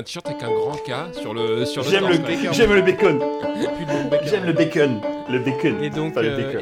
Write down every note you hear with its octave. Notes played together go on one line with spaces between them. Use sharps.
D4
A4
A4
B3
D4
A4
D4
D4
C#4
C#4
C#4
E4
A4
D4
D4
D4
D4
D5
B3
D5
D4
D4
A4
A4
G#3
F#4